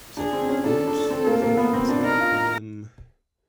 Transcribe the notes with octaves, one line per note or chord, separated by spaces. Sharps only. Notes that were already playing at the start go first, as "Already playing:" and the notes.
D4 G#4
C4
C#4
D4 A4
D4
C4
A#3
A#3
B3
C4
D4
D#4 A#4
F4